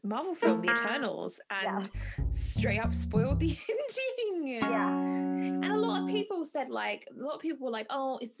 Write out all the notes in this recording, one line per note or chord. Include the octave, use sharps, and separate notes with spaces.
A3 E4 A#4
A#3
G1
G#1 C#2 C#3
D2 A2 F#3 A3
D#2 F3 A#3
A#2 D#3 E3 G3
C2 G2 E3
F#3 C#4 C#6 F6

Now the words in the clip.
Marvel film, The Eternals, and Yes. straight up spoiled the ending. Yeah. And a lot of people said, like, a lot of people were like, oh, it's